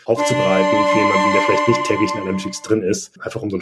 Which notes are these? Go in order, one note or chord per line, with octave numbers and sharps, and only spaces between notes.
D4 C6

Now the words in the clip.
aufzubereiten für jemanden, der vielleicht nicht täglich in Analytics drin ist, einfach um so ein